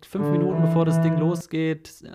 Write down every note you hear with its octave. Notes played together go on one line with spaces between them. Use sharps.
D3
E3
E3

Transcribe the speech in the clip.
fünf Minuten bevor das Ding losgeht,